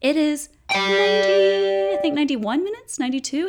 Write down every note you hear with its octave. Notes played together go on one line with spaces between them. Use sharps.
D5 G5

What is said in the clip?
it is 90, I think 91 minutes, 92.